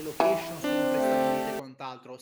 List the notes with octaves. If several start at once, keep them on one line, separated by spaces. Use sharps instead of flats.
E3
C4 D4
A3 G4